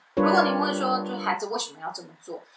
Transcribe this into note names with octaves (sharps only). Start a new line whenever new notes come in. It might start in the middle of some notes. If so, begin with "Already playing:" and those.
G3 D4 F4 A#4 B4 C#5